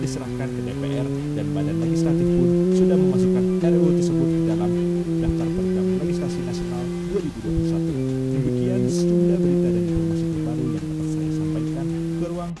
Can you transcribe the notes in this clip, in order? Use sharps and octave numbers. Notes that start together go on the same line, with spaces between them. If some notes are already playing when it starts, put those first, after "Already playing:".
Already playing: C3
B2
C#3
D3
E3
F3
F#3
F#3
F3
E3
F3
E3
F#3
F3
E3
C3
B2
F3
F3
E3
D#3
D#3
E3